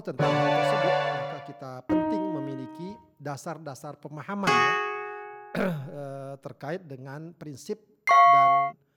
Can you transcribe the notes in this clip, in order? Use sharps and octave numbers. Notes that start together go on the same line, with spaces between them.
D3 B4 C#5 D5 F5 F#5 A5
D#4
F#4 G#4
F5 C#6 C7